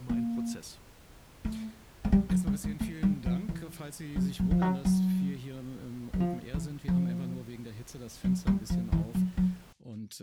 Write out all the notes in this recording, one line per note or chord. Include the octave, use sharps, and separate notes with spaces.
A#3
A3
G#3
G3
F#3
G3
G#3
A3
G3
F3
E3
F#3
F#3
F3
F#3
F#3
F#3
F3
E3
F3
F#3
G3
F3
E3
F#3
F#3